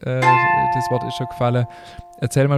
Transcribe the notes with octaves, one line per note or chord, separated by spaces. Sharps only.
F4 A5